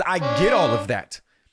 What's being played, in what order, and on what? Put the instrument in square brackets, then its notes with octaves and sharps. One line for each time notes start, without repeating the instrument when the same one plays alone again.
[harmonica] C#4 D4